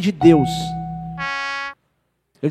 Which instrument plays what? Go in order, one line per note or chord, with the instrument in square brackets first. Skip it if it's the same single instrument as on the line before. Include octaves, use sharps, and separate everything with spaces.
[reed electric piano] C2 E3 [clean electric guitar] F#5
[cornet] C#4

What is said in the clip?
de Deus. Ele